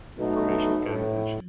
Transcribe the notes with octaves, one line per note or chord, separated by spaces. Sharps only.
B1 B2 A3 B3 D#4 F#4
A2